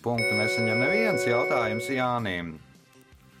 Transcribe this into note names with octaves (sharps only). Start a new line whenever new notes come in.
F#4 B4 C#5 C#7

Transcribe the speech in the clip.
Punktu nesaņem neviens jautājums Jānim.